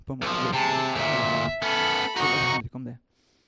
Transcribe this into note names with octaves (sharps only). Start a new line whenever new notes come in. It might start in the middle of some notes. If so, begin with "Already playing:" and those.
B1 F3
C3 G#4 A5
D2 A#2 E5
B3 C#4 A4 B5
F2 D#4 F#4 C#6